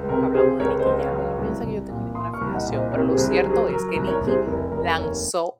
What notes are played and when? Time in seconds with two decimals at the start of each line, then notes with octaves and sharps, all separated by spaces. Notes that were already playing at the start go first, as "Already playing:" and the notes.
Already playing: C#2
0.09 C3 A#4
0.34 C3 G#4 C5
0.60 C#2 A#4 C#5
0.79 C5 D#5
0.86 C#2
0.99 C#5 F5
1.11 F#3
1.18 C#5 F5
1.38 C2
1.63 C2
1.90 A#2
2.15 A#2 C6 D#6
2.34 C#6 F6
2.41 C2
2.53 D#5 F#5
2.67 A#2
2.73 C5 D#5
2.92 C3 A#4 C#5
3.11 G#4 C5
3.17 C2
3.30 G#4 C5
3.44 F#3
3.50 G#4 C5
3.69 F#3 A#4
3.88 A#4
3.96 C2
4.07 A#4 C#5
4.21 C2
4.27 G#4 C5
4.46 F1 A#4
4.72 F1 A#4
4.98 D#2 A#4 C#5